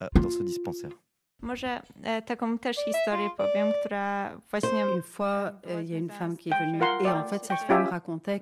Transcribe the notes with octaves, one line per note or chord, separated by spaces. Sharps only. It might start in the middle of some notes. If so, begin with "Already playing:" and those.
F4
D5
E5
F4
D5
C5
G5
F4 A#4 F#5 C6
D5 G5
G5 C#6
C#4 F4 G4 E5 G#5